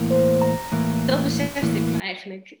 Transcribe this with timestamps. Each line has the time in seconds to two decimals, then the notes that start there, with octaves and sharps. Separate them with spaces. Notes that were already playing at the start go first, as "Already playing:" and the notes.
Already playing: A2 E3 A#3
0.11 C5
0.42 A#5
0.72 A2 E3 A#3
1.62 A2 E3 A#3